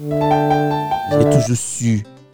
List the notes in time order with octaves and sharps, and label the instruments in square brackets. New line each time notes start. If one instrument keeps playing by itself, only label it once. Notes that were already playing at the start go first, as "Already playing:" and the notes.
Already playing: [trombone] D3
[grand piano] E5
A5
G5
G5
A5
G5
[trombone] D3 [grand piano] D5
[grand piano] E5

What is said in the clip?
J'ai toujours su